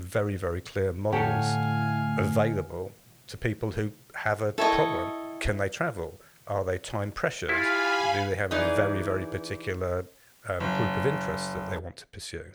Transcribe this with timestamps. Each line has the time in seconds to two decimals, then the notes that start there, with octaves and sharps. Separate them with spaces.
1.12 D2 A2 G4 A4 C#5 F5 F#5 G#5
4.58 E4 A4 C#5 D#5 G5
7.49 E4 F4 G4 F5 G#5 B5
8.51 E3 D#4 G#4 D5
10.60 F#1